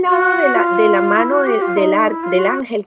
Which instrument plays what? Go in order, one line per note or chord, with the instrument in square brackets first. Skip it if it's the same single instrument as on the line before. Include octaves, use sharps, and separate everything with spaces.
[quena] F#4
F4
E4
F#4
G4
F4
D#4
E4
F4
F#4